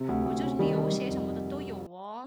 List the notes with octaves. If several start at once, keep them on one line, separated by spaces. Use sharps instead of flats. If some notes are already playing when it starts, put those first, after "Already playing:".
Already playing: C3
D2
D2
C3
D#3 G3
D#3 G3
D#3
F2